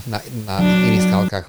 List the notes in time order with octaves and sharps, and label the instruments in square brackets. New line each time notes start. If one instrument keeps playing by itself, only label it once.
[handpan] F#3 [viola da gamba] D4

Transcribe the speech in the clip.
na, na iných skálkach